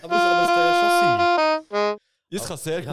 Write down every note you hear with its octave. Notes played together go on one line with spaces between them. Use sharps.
F4
F4
F4
D#4
G#3